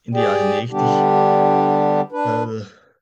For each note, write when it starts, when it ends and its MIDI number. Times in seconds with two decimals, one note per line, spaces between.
0.15 0.59 67
0.15 0.59 68
0.15 0.59 74
0.15 0.59 79
0.71 2.01 50
0.71 2.01 55
0.71 2.01 59
0.71 2.01 62
0.71 2.01 67
2.12 2.43 62
2.12 2.43 71